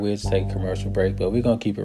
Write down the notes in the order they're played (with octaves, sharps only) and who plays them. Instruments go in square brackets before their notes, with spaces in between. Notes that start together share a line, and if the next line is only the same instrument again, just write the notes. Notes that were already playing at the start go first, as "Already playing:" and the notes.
[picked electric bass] G1 G2